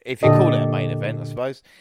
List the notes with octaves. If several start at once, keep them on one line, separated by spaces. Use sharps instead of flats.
A#2 D3 G4 A4 D#5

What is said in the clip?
If you call it a main event, I suppose.